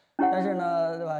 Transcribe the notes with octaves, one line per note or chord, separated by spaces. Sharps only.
C#4 E4 G4 C#5 F#5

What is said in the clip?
但是呢，对吧？